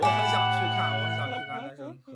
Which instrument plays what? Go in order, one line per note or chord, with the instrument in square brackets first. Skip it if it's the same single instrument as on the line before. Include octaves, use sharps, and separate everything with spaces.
[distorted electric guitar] A2 [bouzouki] E4 G4 [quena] F#5 [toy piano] G#5